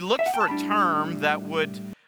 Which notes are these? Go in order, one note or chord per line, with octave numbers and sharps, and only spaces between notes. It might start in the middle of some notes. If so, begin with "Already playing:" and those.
E5
F#5
G5
A5
A2 G3 D4 B5